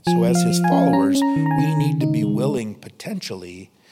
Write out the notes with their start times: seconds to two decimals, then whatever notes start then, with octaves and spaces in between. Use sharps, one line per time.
0.07 F3 G#5
0.28 F3
0.35 F5
0.50 F3
0.64 G#5
0.72 C#4
0.93 C#4 A#5
1.15 C#4
1.22 A#5
1.36 D#3
1.46 A#5
1.51 G#5
1.58 D#3
1.80 C#3
2.01 D#4
2.23 G#3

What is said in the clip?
So, as his followers, we need to be willing potentially